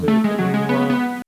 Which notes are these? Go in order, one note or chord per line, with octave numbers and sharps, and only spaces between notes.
A3
G#3
F#3
G#3
B3
B3